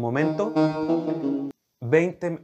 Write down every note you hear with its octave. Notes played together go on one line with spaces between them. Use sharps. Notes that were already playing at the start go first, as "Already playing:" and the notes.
D#3
D#3
E3
D#3
C#3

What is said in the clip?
momento, 20,